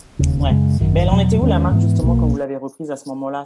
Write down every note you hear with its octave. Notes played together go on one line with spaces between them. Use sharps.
E1 D#2 C#3
F#2 C#3 G#3
G#1 F#2 D#3
E2 B2 F#3
E2 D#3 G#3 C#4
G#2 E3 B3
B1 B2 A#3